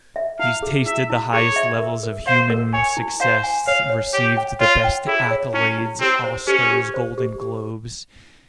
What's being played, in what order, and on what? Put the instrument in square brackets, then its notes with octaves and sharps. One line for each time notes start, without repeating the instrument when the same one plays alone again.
[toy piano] E5
[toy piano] E4 [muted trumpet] F5
[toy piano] G#4
[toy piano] E4 [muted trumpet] E5
[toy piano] E4
[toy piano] G#4 [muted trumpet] C#5
[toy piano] E5
A#4
A#4
[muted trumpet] C5 [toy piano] F5
[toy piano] A#4
[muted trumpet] C#5 [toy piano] G#5
[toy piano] E4
[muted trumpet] C5 [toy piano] F5
[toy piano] G#5
[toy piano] C#5 [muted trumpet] F5
[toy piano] C#5
[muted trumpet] G4 [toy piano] C#5
[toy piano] G5
[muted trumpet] F4 [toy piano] C#5
[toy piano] G5
[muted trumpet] E4 [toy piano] G#4
[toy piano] C#5
[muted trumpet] C#4 [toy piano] E4
[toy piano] E4
[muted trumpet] C4 [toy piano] G4
[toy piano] C5
[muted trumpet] C#4 [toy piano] G4
[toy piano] G4
C5
G4
G4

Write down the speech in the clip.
He's tasted the highest levels of human success, received the best accolades, Oscars, Golden Globes,